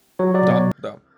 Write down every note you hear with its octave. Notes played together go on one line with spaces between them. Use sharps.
F#3 C#5
F#3 D5
B2 C#5